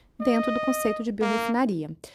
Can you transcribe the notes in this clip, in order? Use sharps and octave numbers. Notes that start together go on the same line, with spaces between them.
D#5
A#3